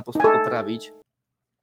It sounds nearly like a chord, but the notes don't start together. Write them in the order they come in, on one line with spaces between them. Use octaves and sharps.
D#4 G#5 A4